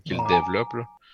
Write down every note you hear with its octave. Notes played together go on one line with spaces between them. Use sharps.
A#5
D6
G#5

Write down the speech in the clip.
qui Ouais. le développent, là.